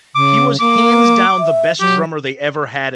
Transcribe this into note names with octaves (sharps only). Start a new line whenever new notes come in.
C#3 D6
A#3 D6
E5
F#3 G4